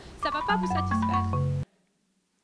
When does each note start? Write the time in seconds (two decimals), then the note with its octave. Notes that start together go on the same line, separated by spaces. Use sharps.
0.23 D6
0.32 C#6
0.41 B5
0.49 F#3 A5
0.63 B5
0.70 F#2
0.77 D6
0.91 A3 C#6
1.02 B5
1.12 F#2 C#6
1.33 C#3